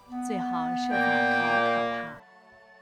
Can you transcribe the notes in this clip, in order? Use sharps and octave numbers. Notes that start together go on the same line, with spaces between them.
B3
A#2 A#3 G5